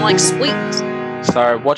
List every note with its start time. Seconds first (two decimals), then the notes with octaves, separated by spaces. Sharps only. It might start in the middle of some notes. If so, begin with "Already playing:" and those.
Already playing: B2 D#3
0.09 F#3
0.24 F#3
0.48 G#3